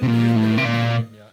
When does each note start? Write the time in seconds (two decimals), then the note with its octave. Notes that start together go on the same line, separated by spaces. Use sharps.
0.03 C3
0.08 A#2
0.36 A2
0.58 C3
0.65 A#2